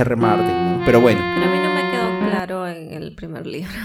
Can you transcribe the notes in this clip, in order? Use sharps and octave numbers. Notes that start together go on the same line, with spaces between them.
F3 F#4
F4
F3
F#3
F#3
G#3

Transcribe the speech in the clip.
R. Martin, ¿no? Pero bueno. Pero a mí no me quedó claro en el primer libro.